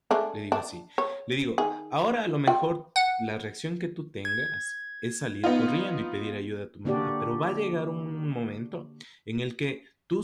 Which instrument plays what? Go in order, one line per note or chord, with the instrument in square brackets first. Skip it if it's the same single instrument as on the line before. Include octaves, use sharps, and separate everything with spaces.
[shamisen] G#3 A3 D4
D4
C#5
D#3 G#4
F4 G5
[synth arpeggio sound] F#5
[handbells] G#6
[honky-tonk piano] B3 D#4 F4
[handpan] D3 A#3 D4 F#4 G4 D5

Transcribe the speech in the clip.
Le digo así. Le digo, ahora a lo mejor la reacción que tú tengas es salir corriendo y pedir ayuda a tu mamá, pero va a llegar un momento en el que tú